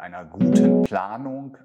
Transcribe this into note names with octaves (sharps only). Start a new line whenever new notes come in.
F#3 B3
G#3
F#3